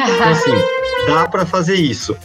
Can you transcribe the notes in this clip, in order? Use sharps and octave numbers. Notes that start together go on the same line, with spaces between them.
A#4
B4
C5
C5
B4